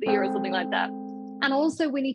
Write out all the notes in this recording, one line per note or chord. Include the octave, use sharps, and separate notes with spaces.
G#3 C4 A4 G5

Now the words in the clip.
the year or something like that. And also, we need